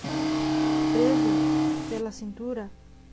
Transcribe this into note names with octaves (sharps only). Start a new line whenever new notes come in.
C#3 D#4